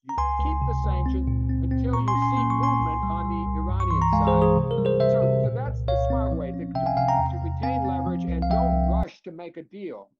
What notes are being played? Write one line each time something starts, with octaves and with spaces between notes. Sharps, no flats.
A#5
C#2 G#5 C6
C#2
C3
C#2
C4
A#2
C4
C4
A#2 A#5 C#6
G#5 C6
C#4
G#5 C6
A#3 C6
C#6
A#2 G#5 C6
C2
G3
G3
C2
G2
C#6
E3 C6
A#5
G#3 F5 G#5
G#4 C5
E3
G#4
C3
A#4
G3
G#4 C5
C3 C5 E5
C3
A#2
C2
C2 C#5 F5
C4
F3
C#4
C3 E5 G5
F5 G#5
C3 F5 G#5
G5 A#5
E2
E2
C4 F5 G#5
C4
F3
C2
F5
F3 E5 G5
C2